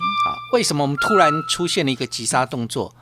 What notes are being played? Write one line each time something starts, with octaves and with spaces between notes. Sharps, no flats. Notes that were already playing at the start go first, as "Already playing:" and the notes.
Already playing: D6
F6
E6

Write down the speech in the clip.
好，为什么我们突然出现了一个急杀动作？